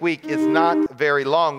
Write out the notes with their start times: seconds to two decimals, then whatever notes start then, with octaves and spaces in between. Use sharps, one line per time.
0.25 D#4
0.40 G4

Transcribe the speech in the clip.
week, is not very long.